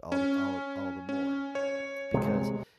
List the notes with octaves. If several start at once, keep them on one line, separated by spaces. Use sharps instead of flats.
C#4
C#4
C#5
C3 G#3